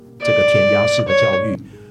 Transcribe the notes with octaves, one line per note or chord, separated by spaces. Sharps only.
D5
C#5